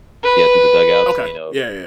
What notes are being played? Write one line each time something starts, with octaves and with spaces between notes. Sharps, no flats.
B4